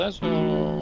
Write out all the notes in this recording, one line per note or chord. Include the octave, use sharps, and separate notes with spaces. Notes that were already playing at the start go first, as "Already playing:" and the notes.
E3 A3 D4 F#4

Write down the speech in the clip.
det, så